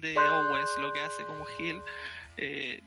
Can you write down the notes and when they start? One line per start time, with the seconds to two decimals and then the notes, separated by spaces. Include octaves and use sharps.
0.15 G#4 D5 C6 F#6 G6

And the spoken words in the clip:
de Owens, lo que hace como Hill, eh,